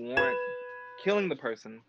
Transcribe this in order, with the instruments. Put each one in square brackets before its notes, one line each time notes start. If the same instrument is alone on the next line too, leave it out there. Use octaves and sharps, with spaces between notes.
[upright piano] B4 G#6 E7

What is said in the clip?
warrant killing the person,